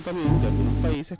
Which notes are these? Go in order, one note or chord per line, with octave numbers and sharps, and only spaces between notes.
G#1 D3 B3 D4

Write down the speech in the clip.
también de algunos países